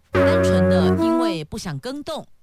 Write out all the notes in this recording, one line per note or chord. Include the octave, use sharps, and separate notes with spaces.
F#2 C#5
F#4
E4